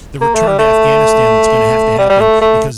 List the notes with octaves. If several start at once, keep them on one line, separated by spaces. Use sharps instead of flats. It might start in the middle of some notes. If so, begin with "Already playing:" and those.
A#3
A3
G3
A3
G3
G3
A3
A3